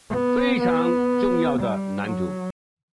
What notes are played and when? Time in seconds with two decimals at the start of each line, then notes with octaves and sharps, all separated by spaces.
0.10 B3
0.59 B3
1.59 G3
2.08 F#3